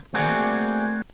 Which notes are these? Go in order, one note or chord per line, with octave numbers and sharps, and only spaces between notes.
A3 A#3 C4 F#4 G#4 D5